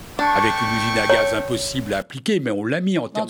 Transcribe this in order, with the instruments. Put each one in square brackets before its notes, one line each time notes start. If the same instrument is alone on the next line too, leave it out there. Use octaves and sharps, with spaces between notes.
[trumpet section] A3 G5 C#6 [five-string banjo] D4
[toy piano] C#5